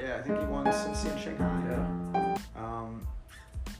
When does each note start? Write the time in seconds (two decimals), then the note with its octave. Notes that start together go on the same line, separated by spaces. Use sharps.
0.29 G#3
0.65 G#3 G#5
1.03 G#3
1.39 F2
1.77 F2
2.14 G3 G5